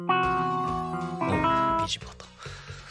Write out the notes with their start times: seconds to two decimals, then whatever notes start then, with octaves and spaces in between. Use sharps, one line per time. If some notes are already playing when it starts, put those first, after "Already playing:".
Already playing: F3
0.09 C3 F#4
0.37 E2
0.64 E2
0.93 F3
1.21 C3 E4
1.32 D#4
1.44 E4
1.50 G#3